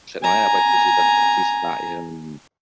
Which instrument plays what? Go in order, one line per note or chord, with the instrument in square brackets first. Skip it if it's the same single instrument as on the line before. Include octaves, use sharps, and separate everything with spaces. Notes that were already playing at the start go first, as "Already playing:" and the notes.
[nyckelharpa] G#5 A#5